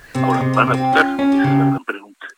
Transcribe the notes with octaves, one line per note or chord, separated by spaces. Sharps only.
C3 C4
A#3
G#3
C3
A#3
C3
C4
C#4 F4
C#4
G4
C#3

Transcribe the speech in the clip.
Ahora, ¿van a votar? Esa es la gran pregunta.